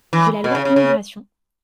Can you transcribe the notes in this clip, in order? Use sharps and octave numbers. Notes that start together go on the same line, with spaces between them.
E3
B2
C#3
C#3
C#3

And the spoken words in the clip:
de la loi immigration.